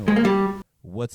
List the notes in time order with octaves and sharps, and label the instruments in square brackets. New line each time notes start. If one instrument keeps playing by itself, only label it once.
[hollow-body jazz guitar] G#3
A#3
G3